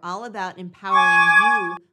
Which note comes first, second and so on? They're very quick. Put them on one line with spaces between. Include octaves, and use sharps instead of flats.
C#6 D6 G#5 G#6